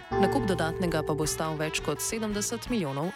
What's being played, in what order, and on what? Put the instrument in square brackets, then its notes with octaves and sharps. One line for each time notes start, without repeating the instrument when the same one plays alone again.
[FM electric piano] C2 A#2 G4 A4 C6 A6